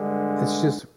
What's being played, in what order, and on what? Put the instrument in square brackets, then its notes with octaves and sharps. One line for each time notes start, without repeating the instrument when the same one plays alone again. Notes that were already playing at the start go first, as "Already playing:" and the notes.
Already playing: [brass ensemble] G2 D3 G#3 D4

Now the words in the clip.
It's just